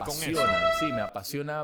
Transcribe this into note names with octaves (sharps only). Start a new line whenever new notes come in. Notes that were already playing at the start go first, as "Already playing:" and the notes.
E5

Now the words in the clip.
con eso? Sí, me apasiona